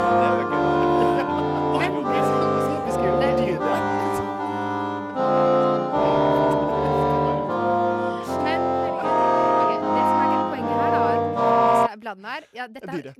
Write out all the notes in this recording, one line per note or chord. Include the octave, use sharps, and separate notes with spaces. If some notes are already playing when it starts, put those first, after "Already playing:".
Already playing: G#2 F3 A#3 F4
D#2 D3 G3 D4 F4
F2 D3 G3 D4
G2 D3 G#3 C4 G4
D#2 D3 F3
G#2 G3 D4 G4
G#2 G3 D4
D3 F3 G#3 C4
D2 C3 D#3 G3 D4
D#2 D3 G3
G#2 F3 A#3 F4
F2 C3 G3 C4
C3 F3 A#3 D#4 G#4
G#2 F3 G#3 C4 D#4
G2 D#3 A#3
C3 G3 A#3